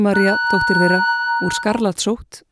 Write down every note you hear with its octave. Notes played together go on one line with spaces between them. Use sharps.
A#5 F#6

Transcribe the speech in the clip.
Maria, dóttir þeirra, úr skarlatsótt